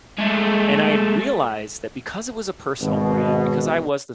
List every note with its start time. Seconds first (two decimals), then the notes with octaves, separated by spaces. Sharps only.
0.19 G#3 A3
2.80 G#1 B2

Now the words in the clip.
And I had realized that because it was a personal brand, because I was the